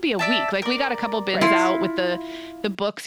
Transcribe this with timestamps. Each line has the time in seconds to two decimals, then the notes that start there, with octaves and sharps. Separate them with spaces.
0.19 D5 E5 A5
0.62 A#4 D5
1.41 E4 F4 C6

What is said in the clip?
be a week. Like we got a couple bins Right. out with the the books